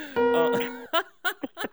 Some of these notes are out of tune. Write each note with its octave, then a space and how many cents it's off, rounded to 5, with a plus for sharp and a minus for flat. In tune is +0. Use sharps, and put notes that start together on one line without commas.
C4 -45 A#4 +25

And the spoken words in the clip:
Uh,